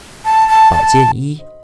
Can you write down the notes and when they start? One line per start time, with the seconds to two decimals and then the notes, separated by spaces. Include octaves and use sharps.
0.25 A5
0.49 A5
0.73 A5